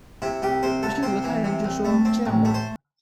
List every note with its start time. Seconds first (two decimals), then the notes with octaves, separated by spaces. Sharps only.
0.22 C3 E4
0.42 C2 G4
0.63 C3 C5
0.83 C2 A4
1.03 C3 C5
1.24 E3
1.44 C3
1.64 C2
1.85 A3
2.05 C4
2.26 A1
2.45 A3
2.54 C5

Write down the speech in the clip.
于是犹太人就说：“这样吧，